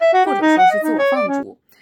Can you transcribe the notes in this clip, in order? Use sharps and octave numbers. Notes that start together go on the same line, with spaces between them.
E5
F#4
G4
D#4
F#5
D#5
D#4
C#5
D5
C#4